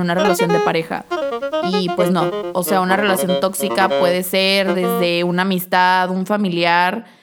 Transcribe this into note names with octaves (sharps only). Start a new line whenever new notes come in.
D#4
G#4
F4
A#4
G#4
F4
D#4
C#4
A#3
C#4
D#4
F4
G#4
F4
G#3
F3
F3
G#3
F3
D#3
A#2
C#3
A#2
C#3
C#3
C#3
A#2
A#2
C#3
F3
A#3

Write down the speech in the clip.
una relación de pareja. Y pues no, o sea, una relación tóxica puede ser desde una amistad, un familiar,